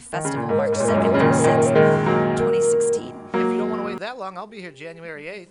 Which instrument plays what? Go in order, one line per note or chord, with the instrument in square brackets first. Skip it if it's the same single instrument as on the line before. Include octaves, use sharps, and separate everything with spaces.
[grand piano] D#3
C#3
A#2
[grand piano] G#2 [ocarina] A#4
[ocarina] C#5
A#4
[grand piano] G#2
[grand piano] A#2 [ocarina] C#5
[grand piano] G#2 [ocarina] A#4
[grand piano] F#2 A#2 [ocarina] C#5
[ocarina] A#4
[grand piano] C#3 [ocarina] C#5
[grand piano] A#2 D#3 [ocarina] A#4
[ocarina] C#5
A#4
[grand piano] A#2 D#3 [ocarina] C#5
[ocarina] A#4
C#5
[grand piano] D#3 G#3 [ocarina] A#4
[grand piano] F#3 A#3
[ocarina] A#4
[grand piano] F#3 A#3